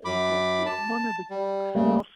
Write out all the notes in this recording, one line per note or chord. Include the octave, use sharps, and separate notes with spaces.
F#2 B5 D6
A5
G3
C#3 G3 A3 A#3